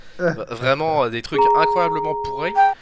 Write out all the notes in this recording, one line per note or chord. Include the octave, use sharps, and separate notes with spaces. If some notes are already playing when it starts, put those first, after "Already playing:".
G#4 A#5
G5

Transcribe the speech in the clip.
vraiment euh, des trucs incroyablement pourris.